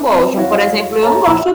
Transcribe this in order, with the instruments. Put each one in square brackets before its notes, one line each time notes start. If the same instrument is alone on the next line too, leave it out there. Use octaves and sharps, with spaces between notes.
[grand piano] C4
[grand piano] E4 F#4 C#5 [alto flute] F5
[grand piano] C#5 A5 [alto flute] A#5
[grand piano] A#1 E5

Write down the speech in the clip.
gostam. Por exemplo, eu não gosto de